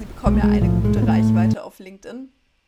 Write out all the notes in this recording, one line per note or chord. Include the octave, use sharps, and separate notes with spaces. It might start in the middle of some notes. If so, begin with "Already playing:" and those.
B1 G#3
A3
G#3
A2 F3
G#3
A2
B3
A3